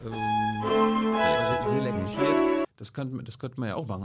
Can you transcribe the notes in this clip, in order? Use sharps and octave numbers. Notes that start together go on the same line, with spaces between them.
G#5
D3 A3 C4 C6
B4 E5 G#5
G#3
D4 E4 F#4 C#5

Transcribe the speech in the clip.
ähm, selektiert. selektiert. Mhm. Das, könnte, das könnte man ja auch machen.